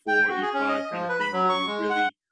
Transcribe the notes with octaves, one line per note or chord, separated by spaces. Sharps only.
G5
F#4
G#4
C#4
D#5
F3
B4
B5
F#3
C#6
G#3
F#5